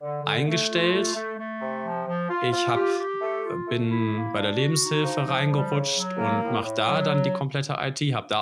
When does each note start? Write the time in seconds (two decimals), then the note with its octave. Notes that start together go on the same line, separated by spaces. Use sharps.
0.01 D3
0.23 D3
0.46 A3
0.70 F4
0.92 A3
1.14 A3
1.38 A3
1.61 C3
1.83 F3
2.06 F3
2.29 F4
2.52 F4
2.74 G4
2.98 G4
3.21 A3
3.43 F4
3.66 A3
3.89 E4
4.13 A#3
4.34 D4
4.58 F#4
4.81 D#4
5.04 F3
5.26 F3
5.49 G3
5.72 C#3
5.95 F#3
6.17 A#3
6.41 A2
6.63 A2
6.87 F#3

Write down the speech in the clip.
eingestellt. Ich hab, äh, bin bei der Lebenshilfe reingerutscht und mache da dann die komplette IT, habe da